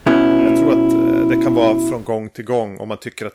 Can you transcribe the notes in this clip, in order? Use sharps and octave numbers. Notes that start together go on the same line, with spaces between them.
B2 B3 C#4 E4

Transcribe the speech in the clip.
Jag tror att eh, det kan vara från gång till gång om man tycker att